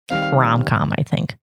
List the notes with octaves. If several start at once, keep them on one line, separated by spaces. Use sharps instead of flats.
D#3 G3 C4 F5